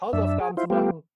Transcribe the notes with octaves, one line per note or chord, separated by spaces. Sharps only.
F#2 D4 E5
G#4
E4 F4 C5
G3 A3 B3 F4 G4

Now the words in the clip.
Hausaufgaben zu machen.